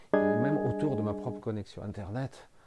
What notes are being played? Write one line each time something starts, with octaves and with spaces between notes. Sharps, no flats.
G3 D4 G#4 D#5 G#5 G#6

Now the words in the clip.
même autour de ma propre connexion internet,